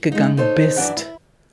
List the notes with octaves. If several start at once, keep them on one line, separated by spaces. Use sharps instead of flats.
G#3 D#4
D#4 A4 C5 C#5
F#2 E3 D4 D5 F#5 G#5
E4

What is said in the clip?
gegangen bist